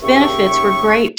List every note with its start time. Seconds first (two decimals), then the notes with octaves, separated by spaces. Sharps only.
0.02 D#2 C#3 C#5 E5 G5 C#6